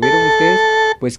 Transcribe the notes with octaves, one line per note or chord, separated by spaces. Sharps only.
A4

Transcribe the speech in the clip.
vieron ustedes, pues